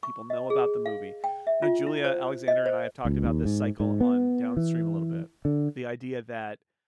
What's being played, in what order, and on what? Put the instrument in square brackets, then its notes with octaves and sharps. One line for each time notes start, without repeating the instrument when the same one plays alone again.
[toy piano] C#6
D#5
G#4
F5
G5
E5
F4
E4
C5
D#5
C5
[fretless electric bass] C#2
D#2
G#2
G#2
B3
E3
D3